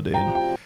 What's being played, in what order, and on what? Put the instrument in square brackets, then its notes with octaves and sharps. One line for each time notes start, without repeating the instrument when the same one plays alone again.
[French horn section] C3 G3 C4 F4 [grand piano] G5 A#5
[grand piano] G5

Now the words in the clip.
den